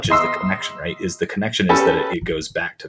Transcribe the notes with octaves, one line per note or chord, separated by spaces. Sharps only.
D#5 C6 E6
C#4 G4 A4 B4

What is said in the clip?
which is the connection right is the connection is that it, it, goes back to